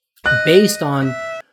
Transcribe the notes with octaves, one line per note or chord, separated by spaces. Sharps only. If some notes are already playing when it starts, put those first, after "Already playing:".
D#5 F#6
E5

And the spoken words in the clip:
based on